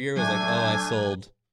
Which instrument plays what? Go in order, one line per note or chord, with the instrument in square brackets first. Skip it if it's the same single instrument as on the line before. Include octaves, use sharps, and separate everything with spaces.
[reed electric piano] F#3 [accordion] A3 D4 [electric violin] G#5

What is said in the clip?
year was like, oh, I sold